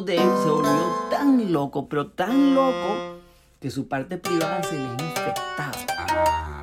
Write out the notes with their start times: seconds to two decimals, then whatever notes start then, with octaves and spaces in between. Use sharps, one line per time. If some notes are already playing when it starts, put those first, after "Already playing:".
0.17 G3 B3 D#4 C6
0.64 A3 C5 G#5
2.28 F3
4.25 G4
4.41 G3
4.63 G4
4.99 B3
5.16 G3
5.36 F#4
5.73 B3
5.88 G5
6.08 D#4
6.26 A#5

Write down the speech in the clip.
Dave se volvió tan loco, pero tan loco, que su parte privada se le ha infectado. Ah,